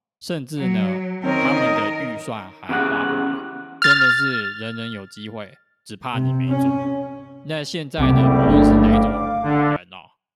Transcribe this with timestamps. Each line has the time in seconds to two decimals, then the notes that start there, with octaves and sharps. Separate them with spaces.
0.58 F#3
1.23 D#3 C4 C#4 A#4
1.56 D#5
2.69 E2 C#3 G4 F#5
3.82 F6 A6
6.13 C3
6.49 C#4
7.98 F#1 C2 A2 C3 G3 D6
8.47 G1 A3 D4
8.92 F5 D6
9.43 D3